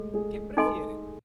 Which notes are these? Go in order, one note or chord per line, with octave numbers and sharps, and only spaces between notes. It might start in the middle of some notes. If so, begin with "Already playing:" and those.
Already playing: G#3 A3 G#4 A4
G#3 G#4
D#4 A4 D#5 G#5 C6